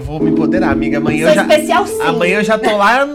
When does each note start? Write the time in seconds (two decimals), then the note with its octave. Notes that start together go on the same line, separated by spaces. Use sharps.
0.20 A#3 C#4 D#4 E4 G#4
1.89 A4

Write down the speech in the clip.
vou me empoderar, amiga. Amanhã Sou eu já. especial sim. Amanhã eu já tô lá